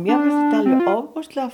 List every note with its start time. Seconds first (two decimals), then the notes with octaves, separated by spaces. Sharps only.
0.08 D4
0.66 C4
0.80 F4